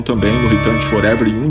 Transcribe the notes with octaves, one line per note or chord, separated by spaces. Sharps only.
C#2 D#4 A4 D5 C#6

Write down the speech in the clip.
também no Return to Forever em um